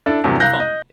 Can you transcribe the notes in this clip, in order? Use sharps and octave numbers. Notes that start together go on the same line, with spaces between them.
D4 E4 A4
E2 G2 C3 F#3 A3 D4
C2 F5 F#6 G6 A#6
D#5